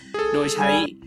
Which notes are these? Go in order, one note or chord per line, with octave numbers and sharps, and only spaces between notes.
G#4 A4
G3 G#5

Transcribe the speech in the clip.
โดยใช้